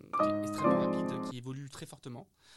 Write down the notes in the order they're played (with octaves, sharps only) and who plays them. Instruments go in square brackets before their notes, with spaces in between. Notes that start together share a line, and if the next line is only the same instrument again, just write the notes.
[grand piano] D6
G#2 D#5 D#6
C6
F3 G#3 C4 D5 D6